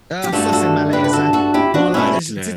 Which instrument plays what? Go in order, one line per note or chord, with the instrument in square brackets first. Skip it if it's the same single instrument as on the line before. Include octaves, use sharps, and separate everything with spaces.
[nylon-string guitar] G4
G2 D3 A3 F#4 A4
F#4 A4
G4 B4
B4
F#4 A4
F#4 A4
E4 G4
D4 F#4
B2 A3 C#4 E4